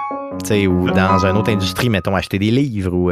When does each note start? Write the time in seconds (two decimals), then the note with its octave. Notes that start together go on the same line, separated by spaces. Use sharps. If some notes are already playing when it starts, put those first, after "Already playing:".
Already playing: G#5 C#6
0.11 C#4
0.31 F#2
0.50 F#2
0.70 F#2
0.89 F#3
1.08 F#2 B5 D#6
1.28 F#3
1.48 F#2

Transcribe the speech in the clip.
Ou Ben- dans une autre industrie, mettons, acheter des livres ou.